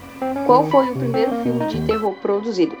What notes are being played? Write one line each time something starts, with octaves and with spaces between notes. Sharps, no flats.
C4
C#4
D#3
B5
C3
C4
A#3
B2
D#4
D#2
E6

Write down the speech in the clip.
Qual foi o primeiro filme de terror produzido?